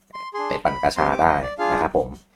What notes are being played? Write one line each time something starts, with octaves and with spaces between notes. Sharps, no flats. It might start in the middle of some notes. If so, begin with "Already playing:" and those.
C6
D4 G#4 C6
B5
C4 G4 C6
D6
D#5
D5
D4 F4 G#4 F5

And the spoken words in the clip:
ไปปั่นกาชาได้นะครับผม